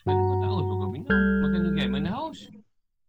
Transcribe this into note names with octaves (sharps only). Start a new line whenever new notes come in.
G2 F#4 F#5 A#5
C2 G3 A4 F6 G6 G#6